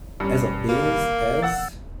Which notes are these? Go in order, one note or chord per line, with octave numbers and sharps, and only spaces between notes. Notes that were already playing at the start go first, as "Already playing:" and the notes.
G2 C#4
A#3
F#5 E6 A6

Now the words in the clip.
ez a pénz, ez